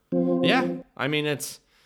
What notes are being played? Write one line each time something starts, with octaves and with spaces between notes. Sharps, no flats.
F3 C4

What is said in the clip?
Yeah, I mean it's.